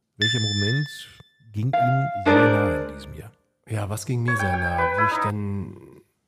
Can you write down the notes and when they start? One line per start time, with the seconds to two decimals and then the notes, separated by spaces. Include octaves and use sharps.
0.22 A6
1.73 F5
2.25 G#3 D4 G#4 A#4 C5 D5
4.28 C#5
4.39 G5
4.54 G5
4.78 B4
4.98 E4
5.11 D#4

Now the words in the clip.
Welcher Moment ging Ihnen sehr nahe in diesem Jahr? Ja, was ging mir sehr nah, wo ich dann